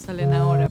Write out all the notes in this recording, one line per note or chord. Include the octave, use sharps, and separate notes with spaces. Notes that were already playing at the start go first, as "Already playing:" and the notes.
C#3